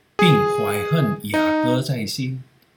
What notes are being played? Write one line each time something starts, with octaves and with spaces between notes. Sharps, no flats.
G#4
D#4